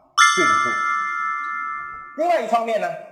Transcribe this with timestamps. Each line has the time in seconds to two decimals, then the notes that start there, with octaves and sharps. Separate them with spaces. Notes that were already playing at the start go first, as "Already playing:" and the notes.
0.18 D6 E6 F6 A6 C7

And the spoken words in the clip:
对比度。另外一方面呢，